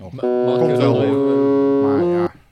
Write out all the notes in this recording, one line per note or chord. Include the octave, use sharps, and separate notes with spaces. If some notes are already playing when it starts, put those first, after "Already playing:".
B2
C#3
B2
C#3
F3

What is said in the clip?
nog. Ma- Mag Komt ik dan wel, even, Maar ja,